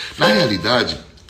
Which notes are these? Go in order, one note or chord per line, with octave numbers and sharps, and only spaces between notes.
C5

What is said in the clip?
Na realidade,